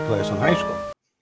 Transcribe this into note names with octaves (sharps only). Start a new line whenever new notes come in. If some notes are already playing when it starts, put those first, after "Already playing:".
Already playing: D#3 A#4
G#3
D#5
F2 D5